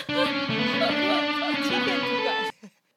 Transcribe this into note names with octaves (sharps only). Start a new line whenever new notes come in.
D4
C#4
A3
B3
C#4
D4
C#4
B3
C#4
B4
A4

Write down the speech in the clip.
骗欺骗主管？